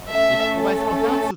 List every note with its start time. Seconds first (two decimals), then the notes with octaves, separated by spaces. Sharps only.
0.11 A3 C#4 A4 E5